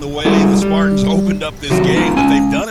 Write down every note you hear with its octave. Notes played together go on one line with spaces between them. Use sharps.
G3 G#3 E4 F#4 G#4 A4
G3
C3 D#3 F3 F#3 F#4
G#3 B3 D#4 F4
G#3 C#4 G#5